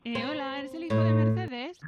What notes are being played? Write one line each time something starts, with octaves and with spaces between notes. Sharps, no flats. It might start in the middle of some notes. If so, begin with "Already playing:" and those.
C4
A2